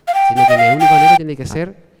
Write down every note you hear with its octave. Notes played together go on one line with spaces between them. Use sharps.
F5
G5
G5
D#5
F5
G5